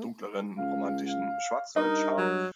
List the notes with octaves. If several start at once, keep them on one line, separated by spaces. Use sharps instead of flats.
C#2 F5
F5
G2 D#4 A#4 D#5
F#3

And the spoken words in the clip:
dunkleren, romantischen Schwarzwald-Charme.